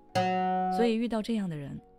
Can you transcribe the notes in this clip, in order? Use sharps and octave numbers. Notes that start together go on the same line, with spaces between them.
F#3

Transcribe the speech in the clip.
所以遇到这样的人，